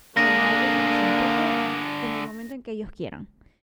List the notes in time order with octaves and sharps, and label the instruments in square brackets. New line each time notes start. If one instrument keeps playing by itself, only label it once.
[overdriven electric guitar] D3 G#4 [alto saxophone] A#3 [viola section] D4 [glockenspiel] A#6